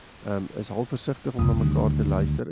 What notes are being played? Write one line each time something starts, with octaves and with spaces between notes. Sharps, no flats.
F1 C#2 C3 D#6
D2 D3 D#3 G3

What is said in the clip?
ehm um, is half versigtig om na mekaar te luister